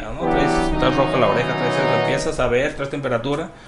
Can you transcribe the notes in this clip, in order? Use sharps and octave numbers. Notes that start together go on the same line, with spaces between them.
E3 F#3 B3 D4 G4
D#3 E3 F#3 B3 C#4 D#4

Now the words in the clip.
ah, no, traes, estás roja la oreja, traes eso, empiezas a ver, traes temperatura,